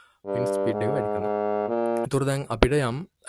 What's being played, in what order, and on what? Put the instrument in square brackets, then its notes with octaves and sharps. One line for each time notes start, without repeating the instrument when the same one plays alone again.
[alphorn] G2
G#2
G#2
A#2